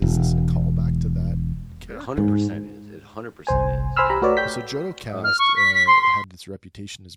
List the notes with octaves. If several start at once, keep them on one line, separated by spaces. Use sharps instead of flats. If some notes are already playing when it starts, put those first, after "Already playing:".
E1
G#2
G1 C2 C5 G#5
C5 G#5 B5 C6 E6 F6
G4 A#5 B5
A3 F#4 B4 C#5 D5
G5 G6 B6
F6
C#6
B6
B6
C6
C6